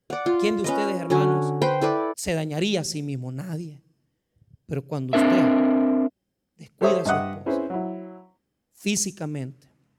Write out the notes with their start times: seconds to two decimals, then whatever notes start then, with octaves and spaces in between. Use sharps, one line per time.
0.10 D5 F#5
0.26 F4
0.64 C#4 B4 D#5
1.10 D3 C#4 F#4 G#5
1.62 B4 C5 G5
1.81 E4 A4 B4 D5
5.13 C4 D4 A#4 E5
6.81 G4 A4 C5 C#5 E5 D#6
7.05 G2 D#5 E5 F#5 D#6
7.46 C4 C#4 E4 G#4 B4 C5
7.70 F#3 E4